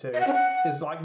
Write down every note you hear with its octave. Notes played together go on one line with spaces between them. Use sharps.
D#5
F#5
C#4
F#5